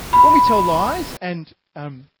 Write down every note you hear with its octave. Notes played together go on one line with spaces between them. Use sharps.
B5